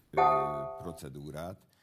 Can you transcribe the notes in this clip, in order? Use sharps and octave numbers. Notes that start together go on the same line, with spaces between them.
G4 C5 E5 F#5 A5 D#6